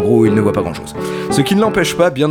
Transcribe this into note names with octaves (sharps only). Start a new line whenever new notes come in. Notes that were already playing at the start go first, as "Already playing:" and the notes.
Already playing: G#4
D3 F#3
D2
D3 F#3
D2 G4
D3 F#3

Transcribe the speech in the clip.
gros, il ne voit pas grand chose. Ce qui ne l'empêche pas, bien